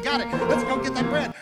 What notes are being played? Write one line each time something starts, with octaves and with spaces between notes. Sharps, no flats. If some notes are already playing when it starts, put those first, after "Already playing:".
Already playing: A#4
A#3
E3 C5
A#4
A#3 C5
C3
E3 A#3